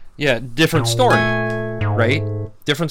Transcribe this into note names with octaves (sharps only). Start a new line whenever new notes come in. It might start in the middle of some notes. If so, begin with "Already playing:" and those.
A#2
A3 G#5
G#2